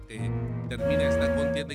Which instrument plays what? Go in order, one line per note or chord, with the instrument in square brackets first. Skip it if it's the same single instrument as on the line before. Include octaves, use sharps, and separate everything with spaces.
[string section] E2 A#2
[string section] E2 A#3 [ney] C#5